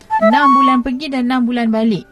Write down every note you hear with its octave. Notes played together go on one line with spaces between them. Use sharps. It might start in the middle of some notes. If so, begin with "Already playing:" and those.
A5
E5
A5
C#6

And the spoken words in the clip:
6 bulan pergi dan 6 bulan balik.